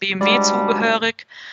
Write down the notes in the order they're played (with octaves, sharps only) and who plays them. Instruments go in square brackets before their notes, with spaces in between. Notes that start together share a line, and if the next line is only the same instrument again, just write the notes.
[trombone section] C#2 G#2 D4 [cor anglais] G3 [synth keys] G#3 F#4 [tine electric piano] D5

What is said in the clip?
BMW zugehörig